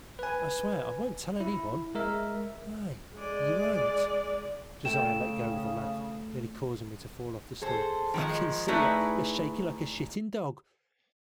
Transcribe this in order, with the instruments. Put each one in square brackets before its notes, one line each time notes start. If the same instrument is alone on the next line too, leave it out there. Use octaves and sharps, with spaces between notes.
[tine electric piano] B4 G#5
E4
G#3 A#4 E5
[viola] G#3 D5
[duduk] C#3 [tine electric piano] A3 [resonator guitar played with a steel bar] G5 [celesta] E7
[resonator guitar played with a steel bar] G#4 A4 C5
D#3 F3 G#3
A3 D#4 E4 G#4 B4 D5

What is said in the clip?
I swear I won't tell anyone. Aye, you won't. Josiah let go with a laugh, nearly causing me to fall off the stool. I can see it. You're shaking like a shitting dog.